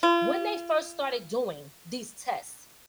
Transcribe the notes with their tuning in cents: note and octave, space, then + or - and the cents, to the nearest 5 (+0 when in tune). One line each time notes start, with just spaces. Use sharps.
F4 -40